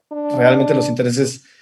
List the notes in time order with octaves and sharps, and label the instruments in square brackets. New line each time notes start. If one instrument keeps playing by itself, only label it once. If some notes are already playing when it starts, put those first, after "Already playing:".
[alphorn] D4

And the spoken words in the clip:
realmente los intereses